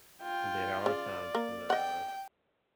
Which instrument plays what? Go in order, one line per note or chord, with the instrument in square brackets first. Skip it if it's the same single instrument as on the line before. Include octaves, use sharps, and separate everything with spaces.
[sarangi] F4 [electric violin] G5
[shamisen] C#3 [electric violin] D5
[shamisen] A#3
[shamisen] D#5 F#5 [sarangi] G5